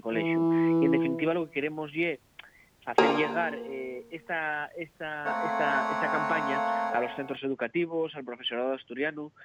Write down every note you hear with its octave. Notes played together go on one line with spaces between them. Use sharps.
E3
A#3 F4
A3 A#3 C4 C#5 F#5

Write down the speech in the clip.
colegio. Y en definitiva lo que queremos es hacer llegar eh, esta, esta, esta, esta campaña a los centros educativos, al profesorado asturiano,